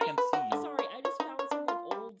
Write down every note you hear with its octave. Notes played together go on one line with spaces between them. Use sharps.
A#4
B4
F#4
D3
C#5
C#5
D#4
C#5
D4
F4
G3